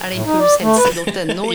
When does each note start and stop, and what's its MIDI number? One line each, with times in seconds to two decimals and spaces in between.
0.13 0.23 45
0.26 0.39 63
0.39 0.54 74
0.62 0.76 57
0.77 0.88 71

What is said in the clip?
Er det impulshelse.no?